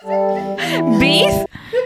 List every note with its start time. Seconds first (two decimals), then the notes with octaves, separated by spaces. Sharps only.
0.04 G3 A4
0.27 E2
0.48 E2
0.64 E4
0.71 E3
0.93 G3 E4
1.15 E2